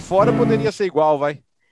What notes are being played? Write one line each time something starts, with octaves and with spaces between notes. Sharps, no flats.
C#3 E3 A3